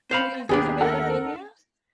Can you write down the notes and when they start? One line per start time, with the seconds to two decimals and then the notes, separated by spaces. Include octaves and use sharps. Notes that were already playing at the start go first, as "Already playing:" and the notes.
0.11 C5 F5 B5
0.49 D#2 B3 D4 G4 G#4
0.80 A4 A#4 F#5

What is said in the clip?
No, no, yo las tengo súper pequeñas.